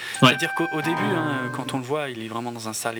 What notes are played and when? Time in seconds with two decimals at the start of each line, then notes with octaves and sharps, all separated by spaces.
0.15 G5
0.82 G#3 B3 D#4
0.97 B2 D3 C5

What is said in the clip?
Ouais. C'est-à-dire qu'au au début, hein, quand on le voit, il est vraiment dans un sale